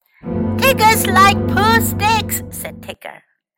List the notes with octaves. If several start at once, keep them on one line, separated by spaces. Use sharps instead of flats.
G1 D#2 F3 A3 B3